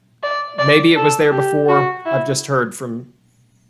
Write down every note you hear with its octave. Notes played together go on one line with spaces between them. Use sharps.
D5
D5
A4
G4
F#4
E4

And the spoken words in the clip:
Maybe it was there before. I've just heard from